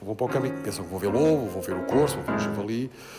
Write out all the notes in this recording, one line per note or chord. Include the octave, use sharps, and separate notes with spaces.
D#3 F3 C#4 F#4
F2 G3 A#3 C4
C4
C4 C#4 E4 A#4
G#1 C#2 F3 F#4 B4 A#5
G#1 A2 G#3 D#4 E4 F6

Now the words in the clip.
Vão para o campo e pensam que vão ver lobo, vão ver o corso, vão ver o javali